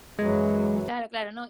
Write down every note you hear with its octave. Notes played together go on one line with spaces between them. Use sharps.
F#2 E3 F#3 G#3